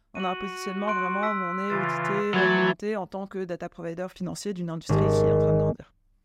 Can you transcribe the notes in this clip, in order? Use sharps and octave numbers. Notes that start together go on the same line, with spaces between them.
F#4 D#7 F#7
C6 F#6 D7
E6 B6
C#3 E3 F4 A6
E3 F#3 A3 B5 G#6 A6
G#1